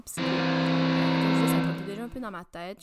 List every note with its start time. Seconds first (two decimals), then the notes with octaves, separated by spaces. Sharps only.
0.18 E3 C4